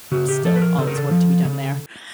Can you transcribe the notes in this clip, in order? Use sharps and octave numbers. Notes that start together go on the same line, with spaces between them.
C#3 F#4
G4
F3 A4
B4
A#4
C#3 A4
A#4
A4
F3
C#3